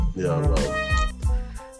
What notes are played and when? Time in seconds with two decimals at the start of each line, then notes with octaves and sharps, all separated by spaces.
0.17 D3
0.64 D#5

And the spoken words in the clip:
you know, well,